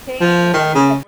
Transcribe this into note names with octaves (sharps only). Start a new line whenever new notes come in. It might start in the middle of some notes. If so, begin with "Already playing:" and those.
F3
D#3
C#3